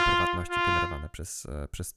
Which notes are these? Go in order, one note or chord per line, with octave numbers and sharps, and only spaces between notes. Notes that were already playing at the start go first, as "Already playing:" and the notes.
Already playing: F4
F4